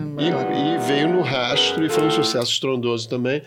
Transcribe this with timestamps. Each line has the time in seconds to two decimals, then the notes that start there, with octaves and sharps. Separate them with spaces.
0.21 A#2 D#3 E3 G3 B3
1.49 F#2 B2 G#3 A#4 B4
1.88 A2 F4 A4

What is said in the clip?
eu E, adoro. e veio no rastro e foi um sucesso estrondoso também.